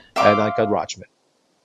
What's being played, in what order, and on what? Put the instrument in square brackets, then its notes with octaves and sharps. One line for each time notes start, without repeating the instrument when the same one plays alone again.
[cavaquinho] E5 F5 C6 D6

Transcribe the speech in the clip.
dans le cas de Rochman.